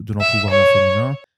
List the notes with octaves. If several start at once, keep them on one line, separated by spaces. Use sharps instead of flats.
E5
C#5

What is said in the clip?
de l'empouvoirment féminin,